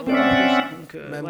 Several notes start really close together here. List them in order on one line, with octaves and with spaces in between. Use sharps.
C4 D5 C#4 E5 F#5